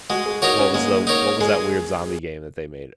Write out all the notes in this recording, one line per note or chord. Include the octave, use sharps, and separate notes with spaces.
G#3 F#4
G#4
D#4 F#4 A#4 C#5
C#4
G#3 A#3
D#4 A#4 C#5
G#3 G#4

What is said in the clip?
what was the what was that weird zombie game that they made?